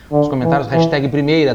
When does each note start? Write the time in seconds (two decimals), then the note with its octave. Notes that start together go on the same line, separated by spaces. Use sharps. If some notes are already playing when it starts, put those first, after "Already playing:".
0.12 D3
0.43 E3
0.74 E3